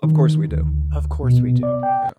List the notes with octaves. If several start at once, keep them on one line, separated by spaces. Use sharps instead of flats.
D#3
D2
B2
D5
G5